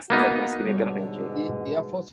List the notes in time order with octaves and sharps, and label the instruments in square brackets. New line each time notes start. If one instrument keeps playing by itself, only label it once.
[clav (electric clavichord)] A#3 B3 D#4 [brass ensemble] F#4 F#5
[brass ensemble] G#2 B2 D3 [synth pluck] G3 C#5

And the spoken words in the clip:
sequência que vem pela frente. E, e Afonso,